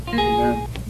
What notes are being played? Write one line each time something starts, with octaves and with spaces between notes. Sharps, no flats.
F4
A#3
G#4